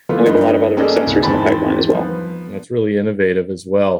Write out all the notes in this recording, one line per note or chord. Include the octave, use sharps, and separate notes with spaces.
E3 F3 A3 B3 F4
G2 B3 D#4
A#3 C#4 G#4 A4 D5 D#5
C2
E2 G#2 C4 A5 B5 A6
F3 B3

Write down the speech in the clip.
And we have a lot of other accessories in the pipeline as well. That's really innovative as well.